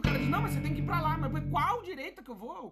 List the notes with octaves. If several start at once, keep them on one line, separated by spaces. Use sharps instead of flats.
F#1 D3